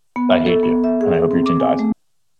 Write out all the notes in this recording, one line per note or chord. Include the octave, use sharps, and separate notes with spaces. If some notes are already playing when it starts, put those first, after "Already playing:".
B3
E5
A4
B3
E5
G#4
G#4
C4
D6
G#5
A3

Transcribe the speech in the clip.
I hate you, and I hope your team dies.